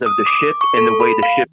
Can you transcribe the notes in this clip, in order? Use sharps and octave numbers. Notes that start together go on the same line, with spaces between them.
D#6
D6
C#6
A4
B5
F5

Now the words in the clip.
of the ship and the way the ship